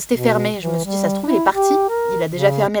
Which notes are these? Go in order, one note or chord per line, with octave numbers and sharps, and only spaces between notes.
B2
E3
G3
E4
G4
A#4
C#3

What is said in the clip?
c'était fermé. Je me suis dit, ça se trouve, il est parti. Il a déjà fermé